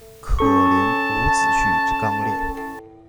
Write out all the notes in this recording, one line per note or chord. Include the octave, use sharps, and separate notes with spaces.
C#4 A4 A5 C#6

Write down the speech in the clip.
可怜伍子胥之刚烈，